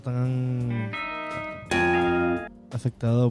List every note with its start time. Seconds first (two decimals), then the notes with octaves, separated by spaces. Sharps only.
0.70 G3
0.93 D#4 E5
1.71 F2 G#5
1.94 D#5 F5 G#5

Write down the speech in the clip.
tan afectado